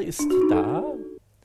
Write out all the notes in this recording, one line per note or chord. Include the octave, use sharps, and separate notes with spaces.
D4
F#4
D#4
A4